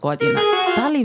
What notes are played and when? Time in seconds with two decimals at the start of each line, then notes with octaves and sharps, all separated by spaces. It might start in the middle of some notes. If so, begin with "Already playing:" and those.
0.20 A#4
0.37 G#4
0.53 F#4
0.67 F4